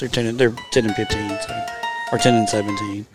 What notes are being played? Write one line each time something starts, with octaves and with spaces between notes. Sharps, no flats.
B5
G#5
F#5
A4
E5
F5
A#4
A#5
F5
F5
B5
C5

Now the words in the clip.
They're ten. They're ten and fifteen. So or 10 and 17.